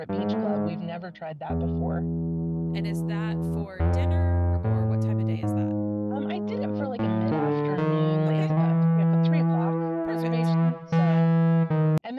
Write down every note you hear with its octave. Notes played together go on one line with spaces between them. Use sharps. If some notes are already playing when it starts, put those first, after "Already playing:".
G2
G#2
A2
G#2
E2
E2
F2
A2
G#2
A2
D#3
D3
D#3
D#3
E3
E3
D#3